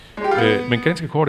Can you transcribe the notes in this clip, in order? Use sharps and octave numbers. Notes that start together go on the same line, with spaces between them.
G#3
G4
F4
B3